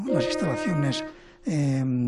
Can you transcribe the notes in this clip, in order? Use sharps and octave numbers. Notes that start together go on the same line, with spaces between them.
D#4 F4 C5 D5